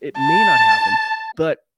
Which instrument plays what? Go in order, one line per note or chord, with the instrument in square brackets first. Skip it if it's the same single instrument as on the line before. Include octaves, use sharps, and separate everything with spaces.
[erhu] A5